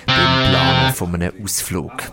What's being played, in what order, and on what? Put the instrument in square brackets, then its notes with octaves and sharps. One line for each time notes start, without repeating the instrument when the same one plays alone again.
[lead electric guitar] C3